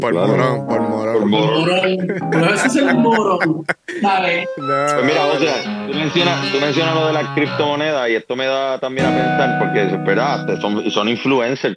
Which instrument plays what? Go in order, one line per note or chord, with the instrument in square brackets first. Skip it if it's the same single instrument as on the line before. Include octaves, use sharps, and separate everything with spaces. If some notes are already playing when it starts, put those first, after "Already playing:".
[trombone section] C#3
G#3 A#3 C#4 D#4
[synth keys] C3 E3 G#3 [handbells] C#4 G5
[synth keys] C5 A5 E6
[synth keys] C#4 D4 D5 [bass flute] F#4
[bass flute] D#3 [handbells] D#5 G5
[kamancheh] C5
E6
[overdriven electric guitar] G4
F#5
G#2
F#2
C#3
G3
C#3
B1
[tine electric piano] D#3 F#3 [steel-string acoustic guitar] B3 D#4 C#5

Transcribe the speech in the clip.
por morón, por morón. Por morón. Pero ese es el morón, ¿sabes? pues mira, o sea, tú mencionas, tú mencionas lo de la criptomoneda y esto me da también a pensar, porque, ¿verdad? Son, son influencers